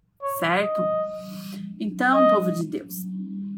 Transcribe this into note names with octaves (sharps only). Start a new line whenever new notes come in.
C#5
D#5
D#5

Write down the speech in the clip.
certo? Então, povo de Deus,